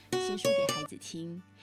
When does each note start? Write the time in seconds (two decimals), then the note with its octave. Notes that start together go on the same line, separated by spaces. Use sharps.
0.12 F#4
0.45 C#5
0.69 D5